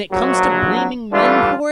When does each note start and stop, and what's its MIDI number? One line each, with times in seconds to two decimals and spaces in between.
0.12 0.87 34
0.12 0.87 54
1.12 1.52 50
1.12 1.52 52
1.12 1.52 55
1.12 1.52 57
1.12 1.52 62
1.12 1.52 65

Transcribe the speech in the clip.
it comes to blaming men for